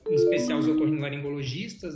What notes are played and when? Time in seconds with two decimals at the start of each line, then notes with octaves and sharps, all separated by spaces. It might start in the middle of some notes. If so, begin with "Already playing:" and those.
0.06 A4
0.16 F4
0.27 D5
0.37 B3
0.48 D#4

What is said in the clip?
em especial os otorrinolaringologistas,